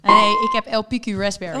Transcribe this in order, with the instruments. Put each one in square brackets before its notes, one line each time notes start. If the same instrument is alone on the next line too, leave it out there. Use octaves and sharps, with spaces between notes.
[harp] C6